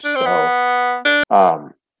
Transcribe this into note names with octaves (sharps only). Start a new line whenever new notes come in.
D4
C4
B3
D4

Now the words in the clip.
So, um,